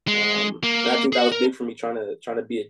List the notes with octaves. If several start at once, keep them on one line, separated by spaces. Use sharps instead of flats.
G#3
A#3
G#4
F#4
A#4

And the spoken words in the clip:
Um, and I think that was big for me trying to trying to be a